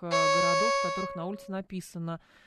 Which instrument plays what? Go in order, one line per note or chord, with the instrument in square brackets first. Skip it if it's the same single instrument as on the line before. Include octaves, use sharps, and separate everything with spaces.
[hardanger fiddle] C#5